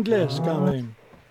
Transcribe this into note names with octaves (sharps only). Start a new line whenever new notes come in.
B2
C#3
E3
F#3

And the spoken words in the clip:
de l'Est, quand même.